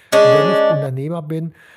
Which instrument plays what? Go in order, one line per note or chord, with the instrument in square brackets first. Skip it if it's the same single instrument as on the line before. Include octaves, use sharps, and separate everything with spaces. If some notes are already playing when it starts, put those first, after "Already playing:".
[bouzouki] G#3 C#4 D4